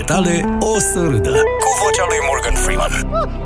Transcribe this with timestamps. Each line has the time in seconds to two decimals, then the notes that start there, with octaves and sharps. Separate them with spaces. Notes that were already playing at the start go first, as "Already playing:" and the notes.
0.13 G3
0.44 A3
0.75 G4
1.35 A4
1.47 B4
1.59 A4
1.72 B4
1.84 A4
1.95 B4
2.09 A4
2.20 B4
2.33 A4
2.56 F#4